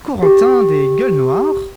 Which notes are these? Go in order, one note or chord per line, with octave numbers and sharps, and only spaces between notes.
G4